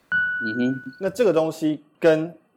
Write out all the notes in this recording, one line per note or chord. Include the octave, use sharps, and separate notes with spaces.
F#6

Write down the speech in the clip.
嗯哼，那这个东西跟